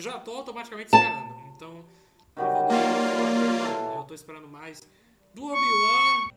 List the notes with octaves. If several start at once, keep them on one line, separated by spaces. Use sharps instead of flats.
A5
D#3 F#3 G3
A#3 F4 D5
E3 A4
C#6